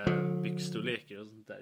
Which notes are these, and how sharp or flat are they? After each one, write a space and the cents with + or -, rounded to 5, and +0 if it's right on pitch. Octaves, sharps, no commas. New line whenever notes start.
D3 +0 F3 +45